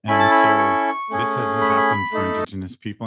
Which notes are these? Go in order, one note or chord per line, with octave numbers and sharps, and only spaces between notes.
C#4 E4 A4 B5
A5
B5
C#6
A3 C#4 G#4
B5
C#6
B5
A3 D#4 A4